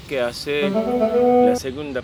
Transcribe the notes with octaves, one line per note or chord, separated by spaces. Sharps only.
G3
A3
B3
A3
B3